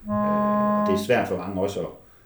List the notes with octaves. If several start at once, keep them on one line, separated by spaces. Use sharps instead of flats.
G#3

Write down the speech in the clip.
Øh, og det er svært for mange også at,